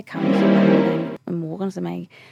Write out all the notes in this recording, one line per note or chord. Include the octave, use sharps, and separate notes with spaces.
D#3 G3 A#3 C4 C#4 E4